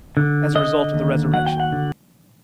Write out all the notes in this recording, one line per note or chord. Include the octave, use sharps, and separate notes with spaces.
D3
D3 D#5
D#2
F#3 F#5
G5
F#5
D3